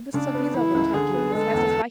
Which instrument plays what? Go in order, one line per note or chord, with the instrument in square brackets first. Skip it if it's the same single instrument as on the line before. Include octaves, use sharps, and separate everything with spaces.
[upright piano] C#3 [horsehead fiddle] D4
[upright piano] B3
[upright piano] E3 [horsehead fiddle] E4
[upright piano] C#2
[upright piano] D3 [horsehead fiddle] G#4
[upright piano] B3
[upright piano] G#3 [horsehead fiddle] A4
[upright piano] E2